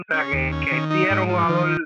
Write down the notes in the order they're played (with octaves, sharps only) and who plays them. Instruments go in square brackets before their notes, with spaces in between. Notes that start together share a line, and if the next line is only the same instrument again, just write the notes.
[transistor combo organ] C#4
D#2
C#4
D#3
D#4
G#2
F3
D#3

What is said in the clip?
o sea que, que sí era un jugador